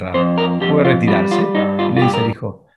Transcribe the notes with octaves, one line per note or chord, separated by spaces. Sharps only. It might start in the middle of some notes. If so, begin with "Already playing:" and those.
F2 C5
A#4
F2 G4
F4
G3 F4
F4
G2 D#4
F4
F4
G2 G4
A#4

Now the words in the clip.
Rab. Puede retirarse. Y le dice al hijo,